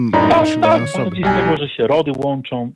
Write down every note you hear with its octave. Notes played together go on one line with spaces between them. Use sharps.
F#2 A2 D#4 D5 A#5 B5
D#4
C#5
B1 G3 G#5